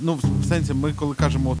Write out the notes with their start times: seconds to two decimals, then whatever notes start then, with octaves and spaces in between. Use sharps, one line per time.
0.24 C2 G2 C#3
1.20 D#2